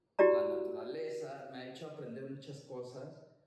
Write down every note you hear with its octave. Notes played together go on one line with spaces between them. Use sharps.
E4 F#4 G4 D5 A#5